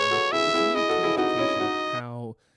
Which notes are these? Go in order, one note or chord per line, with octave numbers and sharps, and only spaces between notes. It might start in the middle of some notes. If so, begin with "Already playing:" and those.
Already playing: G#4 B4 C#5
F#4 A4
E4 G#4 E5
E4 G#4
E4 G#4 D#5
F#4 A4
E4 G#4
D#4 F#4 D#5
C#4 E4
D#4 F#4